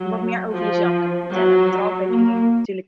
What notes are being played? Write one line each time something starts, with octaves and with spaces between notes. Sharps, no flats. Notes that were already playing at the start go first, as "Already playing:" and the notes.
Already playing: F#3
F3
F#3
A#3